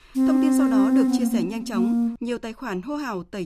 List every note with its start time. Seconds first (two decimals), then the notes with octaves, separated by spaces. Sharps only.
0.15 C4
1.09 B3
1.20 A#3
1.31 A#3
1.73 A#3